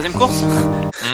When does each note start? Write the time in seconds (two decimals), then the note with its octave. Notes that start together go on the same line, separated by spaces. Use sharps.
0.14 G2
0.29 D#3
0.42 D#3
0.57 G2
0.71 D#3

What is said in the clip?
troisième course.